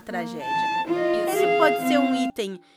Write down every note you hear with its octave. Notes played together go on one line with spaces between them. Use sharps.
A#3
A5
F4 D#5
G#4 F5
C4 F5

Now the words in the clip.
tragédia. Isso. Ele pode ser um item